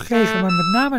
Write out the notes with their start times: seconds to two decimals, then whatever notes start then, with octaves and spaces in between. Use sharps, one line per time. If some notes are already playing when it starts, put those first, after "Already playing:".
0.12 A3
0.49 E6